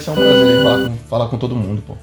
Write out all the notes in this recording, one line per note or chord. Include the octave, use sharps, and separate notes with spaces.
G3 C4 B4 F#6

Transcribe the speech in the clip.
ser um prazer aí falar com, falar com todo mundo, pô.